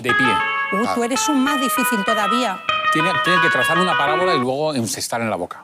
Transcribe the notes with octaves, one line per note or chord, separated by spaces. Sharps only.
G#4
A4
C#5
A4
D#5
B4
D#5
E5
D#5
D#5
B4
D#5
C#5
B4
C#5
C#5
D#5
B4
F#4
F#4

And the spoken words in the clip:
De pie. Uh, tú eres un más difícil todavía. Tiene, tiene que trazar una parábola y luego encestar en la boca.